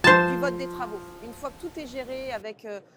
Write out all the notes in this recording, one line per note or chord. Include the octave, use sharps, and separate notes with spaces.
F3 C5 A5 C6